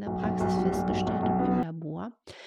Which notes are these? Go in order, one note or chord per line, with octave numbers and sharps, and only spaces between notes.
B1
B1
B1
G3
B1
B1
B1
B1
B3